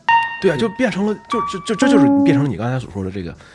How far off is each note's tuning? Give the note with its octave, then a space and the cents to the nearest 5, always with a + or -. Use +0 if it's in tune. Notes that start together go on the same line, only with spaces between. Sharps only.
A#5 -15
D6 -35
C#4 +20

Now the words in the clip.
对啊，就变成了，就这这这就是你变成了你刚才所说的这个，